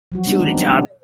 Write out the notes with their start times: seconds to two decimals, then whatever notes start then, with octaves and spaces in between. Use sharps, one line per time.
0.12 F3 F#3 F#4
0.26 G#3 B3 D4 D#4
0.41 D#3 C4
0.54 G3 B3
0.68 B3 C#4 D4